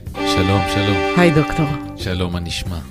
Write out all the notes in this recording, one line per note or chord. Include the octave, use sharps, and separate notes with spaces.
D4 G4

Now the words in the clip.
שלום, שלום. היי דוקטור. שלום, מה נשמע?